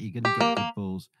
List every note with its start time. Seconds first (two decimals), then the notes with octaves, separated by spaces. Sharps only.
0.25 G4
0.41 A#3
0.57 A#3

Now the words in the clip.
You're going to get good balls.